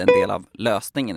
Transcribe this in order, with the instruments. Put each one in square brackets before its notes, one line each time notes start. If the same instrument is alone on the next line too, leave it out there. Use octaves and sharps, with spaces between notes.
[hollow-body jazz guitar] B4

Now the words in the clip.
en del av lösningen